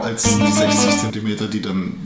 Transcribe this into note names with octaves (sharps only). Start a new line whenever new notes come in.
G#2 A#3
D4
D#4
D4
B3
D4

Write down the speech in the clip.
als die 60 Zentimeter, die dann.